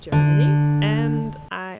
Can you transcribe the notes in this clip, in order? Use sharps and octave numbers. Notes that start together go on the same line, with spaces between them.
D3